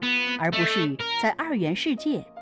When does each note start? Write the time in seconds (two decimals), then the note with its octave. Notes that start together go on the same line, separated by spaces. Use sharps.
0.02 B3
0.52 A3
1.00 A#4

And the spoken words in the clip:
而不是在二元世界